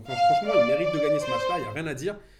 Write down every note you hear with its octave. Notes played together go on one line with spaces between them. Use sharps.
F5
D5
D5
C5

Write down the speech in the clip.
franchement, ils méritent de gagner ce match-là, il n'y a rien à dire.